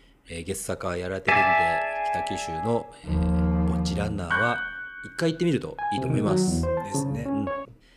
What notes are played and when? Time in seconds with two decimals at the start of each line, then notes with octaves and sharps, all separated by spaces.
1.28 G#4 D5 E5 G#5 A5
3.05 D#2 F3
4.30 C#6 F#6 G6
5.79 G#5
5.98 C3
6.10 D#3
6.26 F#3
6.48 E2
6.63 C5
6.77 A5
6.94 C#3
7.11 C#2
7.26 C#4
7.47 C#5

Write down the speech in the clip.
えー月坂やられてるんで北九州の、えーぼっちランナーは一回行ってみるといいと思います、ですね。うん。